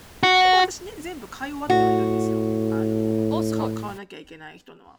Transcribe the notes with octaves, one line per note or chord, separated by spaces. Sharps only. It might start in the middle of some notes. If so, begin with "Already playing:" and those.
F#4
A2 F#4